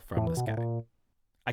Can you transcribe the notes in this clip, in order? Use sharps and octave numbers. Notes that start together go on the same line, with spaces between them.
A2
E3
B2
A2
A#2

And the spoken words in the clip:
from the sky. I